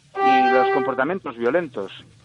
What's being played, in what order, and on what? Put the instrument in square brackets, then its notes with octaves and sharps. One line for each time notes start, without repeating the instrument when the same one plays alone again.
[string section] G4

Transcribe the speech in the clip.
y los comportamientos violentos.